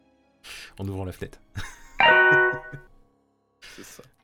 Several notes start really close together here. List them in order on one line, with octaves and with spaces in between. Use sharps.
G5 A#5 D#5 B4 F#4